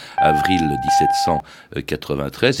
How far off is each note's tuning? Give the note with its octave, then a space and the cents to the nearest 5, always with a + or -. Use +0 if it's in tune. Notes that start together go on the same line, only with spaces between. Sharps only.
G5 +5
G5 +25